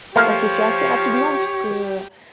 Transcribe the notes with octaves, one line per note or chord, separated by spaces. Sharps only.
F3 A3 A#3 G4 C#5 F5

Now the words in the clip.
s'est fait assez rapidement puisque euh,